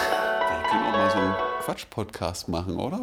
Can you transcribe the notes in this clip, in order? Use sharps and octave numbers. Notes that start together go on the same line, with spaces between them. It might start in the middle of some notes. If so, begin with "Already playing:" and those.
Already playing: B2 F#3 A3
F#5
B5
B5
C#3 A3 A5
C#5
B4
F#4